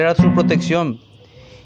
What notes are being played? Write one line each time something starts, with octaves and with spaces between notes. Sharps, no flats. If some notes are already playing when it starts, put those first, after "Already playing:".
F3 F#3 B3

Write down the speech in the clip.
era su protección.